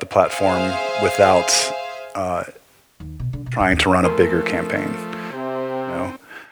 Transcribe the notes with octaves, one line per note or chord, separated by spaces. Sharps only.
G#4 C5 E5 F5 G#5
D#2
B2
D3
B2
G2
D#2
F3 A3 A#4 G#5 C6
C3 C4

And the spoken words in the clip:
the platform without uh, trying to run a bigger campaign. You know,